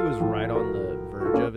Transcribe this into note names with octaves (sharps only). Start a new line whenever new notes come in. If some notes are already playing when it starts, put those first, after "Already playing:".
Already playing: F4 A4
A2 F3
F#4 A#4
F#4
F4 A4
A#3 C#4